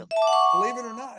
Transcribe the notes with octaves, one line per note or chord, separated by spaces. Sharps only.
E5
A5
D6
F#5
C#6